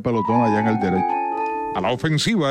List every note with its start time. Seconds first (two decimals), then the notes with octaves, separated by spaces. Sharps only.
0.14 B5
0.24 A3 A#5
0.29 G#5
0.35 A5
0.46 C#4 F#4
0.56 G5
0.66 C4 F#5
0.82 G5
0.89 F4 A4
0.96 G#5
1.09 C#4 A5
1.31 E4 A4
1.37 A5
1.52 D4
1.73 G4
1.94 C#4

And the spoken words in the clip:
pelotón allá en el derecho. A la ofensiva,